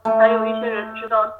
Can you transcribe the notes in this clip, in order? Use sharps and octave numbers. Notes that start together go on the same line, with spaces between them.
A3